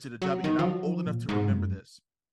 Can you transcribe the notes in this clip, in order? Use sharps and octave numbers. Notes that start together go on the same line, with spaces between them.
F#3
D#3
F3
F#3
F3
A#2
G#2
F#2